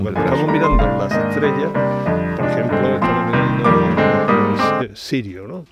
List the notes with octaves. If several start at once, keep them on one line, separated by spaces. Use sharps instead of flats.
D3 F3 A#3 D4 G#5
A#5
D3 G3 A#3 D4 A#5
C6
C3 G3 D4 F5
G#2 D#3 A#3 D4 D#5
D3 G3 C4
C3 G3 A#3 D4 D5
D5
F2 D3 G3 D4 D#5
C3 F3 G#3 D4
G2 D3 G#3 C4
A#2 F3 C4 C6
C3 D#3 G3
F2 D#3 G3 A#3 D6
G2 D3 G#3 C4
G#2 G3 A#3 D#6
D3 G#3 C4 D6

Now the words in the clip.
Un Cuando retraso. estamos mirando las estrellas, por ejemplo, estamos mirando eh, eh, Sirio, ¿no?